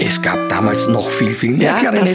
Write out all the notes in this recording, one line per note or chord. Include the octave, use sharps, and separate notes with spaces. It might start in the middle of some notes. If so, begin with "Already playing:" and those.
F3 E4
E4 D5 D6
A#2 C#4 C5
G4 C#5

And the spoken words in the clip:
Es gab damals noch viel, viel mehr ja, Klarinetten.